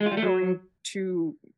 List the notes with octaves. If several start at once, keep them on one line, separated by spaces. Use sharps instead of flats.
G#3
F4
G3
A3
F#3